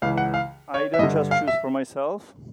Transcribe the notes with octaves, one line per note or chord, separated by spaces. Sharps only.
C#2 C#3 E3 F5
F#5
F5
C#5
E5
G2 D3 D#5
F5
E5